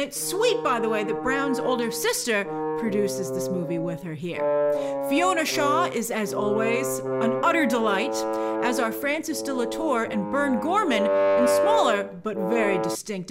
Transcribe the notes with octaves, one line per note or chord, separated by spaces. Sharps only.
D#3
D#3
C3
C3
C#3
D3
C#3
C3
C3
C3
C#3
A2
A2
G#2
G2
A2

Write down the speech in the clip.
it's sweet, by the way, that Brown's older sister produces this movie with her here. Fiona Shaw is, as always, an utter delight, as are Frances de la Tour and Burn Gorman in smaller but very distinct